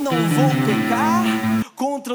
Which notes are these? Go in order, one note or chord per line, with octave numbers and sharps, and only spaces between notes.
E3
D3
C3
A2
A2
A2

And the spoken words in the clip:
não vou pecar contra